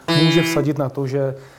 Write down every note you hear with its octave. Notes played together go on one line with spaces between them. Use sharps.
E3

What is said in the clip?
může vsadit na to, že